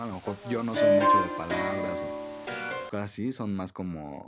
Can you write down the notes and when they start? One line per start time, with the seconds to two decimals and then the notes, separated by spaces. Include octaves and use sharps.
0.73 D3 D4 E4 D5 D#5
1.00 D4 D#4 F4 C5 G5
1.50 A2 D4 E4 F#4 D#5
2.47 B2 F#3 G3 A#3 B3
2.71 C5